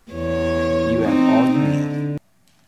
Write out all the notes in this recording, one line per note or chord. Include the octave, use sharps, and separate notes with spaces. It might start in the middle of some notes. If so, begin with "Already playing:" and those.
E2 C#5
C4 D#4
D3